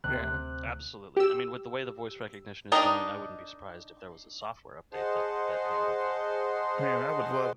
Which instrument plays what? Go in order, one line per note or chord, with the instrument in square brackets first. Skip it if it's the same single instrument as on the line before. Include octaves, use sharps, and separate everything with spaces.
[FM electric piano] D2 F#6 [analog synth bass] C3
[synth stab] G4 E6
[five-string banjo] D4 D#4 A#4 D#5 G5
[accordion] G#4 C5 D#5 F#5 A5 C6